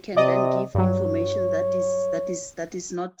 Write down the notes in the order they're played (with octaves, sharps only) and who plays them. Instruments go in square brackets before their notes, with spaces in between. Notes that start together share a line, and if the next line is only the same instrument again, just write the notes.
[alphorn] C3 [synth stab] D5 D#5 D#6
[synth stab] G2 F#3 [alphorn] C#5